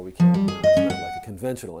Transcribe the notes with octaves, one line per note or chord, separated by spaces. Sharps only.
F3
G3
G#4
D#5
C#4
F#5